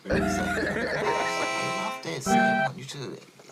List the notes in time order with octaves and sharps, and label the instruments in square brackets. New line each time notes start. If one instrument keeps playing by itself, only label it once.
[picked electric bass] A#1 E2 G3 [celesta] D#4
[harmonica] C4 E4 [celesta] G#4 A#5
[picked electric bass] G3 A#3 [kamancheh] E5 G5 [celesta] E6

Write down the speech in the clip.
He's like, I love this. I want you to.